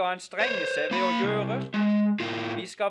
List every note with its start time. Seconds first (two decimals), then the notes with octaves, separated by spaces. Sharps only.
0.41 C5 C#5
0.91 A#3 B5
1.23 C2
1.74 G#3
2.20 A2 F4